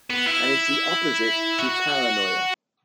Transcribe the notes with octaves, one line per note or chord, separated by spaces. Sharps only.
B3
E4
F#4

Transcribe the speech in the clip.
and it's the opposite to paranoia.